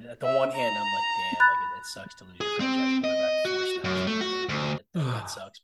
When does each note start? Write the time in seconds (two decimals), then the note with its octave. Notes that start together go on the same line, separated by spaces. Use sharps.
0.24 E5
0.55 A#5
1.40 B5 F#6 A6
2.41 G#4
2.60 C4
3.04 D#5
3.45 F#4
3.84 F#2
4.07 A3
4.21 F#4
4.49 D2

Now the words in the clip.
At the one hand, I'm like, damn, like it, it sucks to lose your franchise quarterback four snaps into a game, and that, that, that sucks.